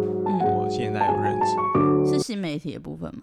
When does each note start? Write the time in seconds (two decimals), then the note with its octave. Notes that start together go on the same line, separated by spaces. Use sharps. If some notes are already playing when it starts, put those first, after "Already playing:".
Already playing: G#2 F#3
0.26 A5
0.33 G#5
0.40 G#2 F#3 F#5
1.01 A5
1.07 G#2 F#3 G#5
1.24 G#5
1.41 A5
1.57 C#6
1.75 D2 D3 F#3 D6